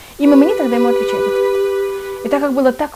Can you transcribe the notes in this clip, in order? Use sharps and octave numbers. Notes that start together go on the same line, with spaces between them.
G4 B4